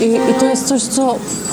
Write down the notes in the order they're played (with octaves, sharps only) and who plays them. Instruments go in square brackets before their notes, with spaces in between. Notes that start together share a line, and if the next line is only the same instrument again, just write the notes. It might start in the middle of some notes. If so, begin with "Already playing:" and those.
[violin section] C4 G4 A#4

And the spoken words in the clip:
I, i to jest coś, co